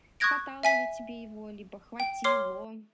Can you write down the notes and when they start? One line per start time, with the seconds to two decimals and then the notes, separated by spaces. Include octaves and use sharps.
0.20 C#6 D#6 F#6 G#6 A#6 D7
0.63 E5 G#5 B6
2.00 G5
2.24 C#5 C6 D6 F6 C7